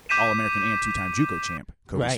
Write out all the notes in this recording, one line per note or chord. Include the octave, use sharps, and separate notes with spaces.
D6 G6 B6 D#7 E7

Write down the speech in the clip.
All American and two time Juco champ, Kobe Right.